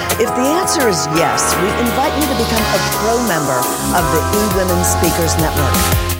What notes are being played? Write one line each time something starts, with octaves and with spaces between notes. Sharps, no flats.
C5
B3 E4 G#4 C#5
C5
C#5
C5
B4
A#4
C#4 F#4 A4
G#3 B3 D4 F#4
B3 E4 G4 G#4
A4
G#4
C4 E4 G4
A#4
B4
C5
B4
C5
C#5
C#5
A3 C#4 F#4 D#5
C#5
C#5
C#5
D5
C#5
C4 F4 G#4 B4
A#4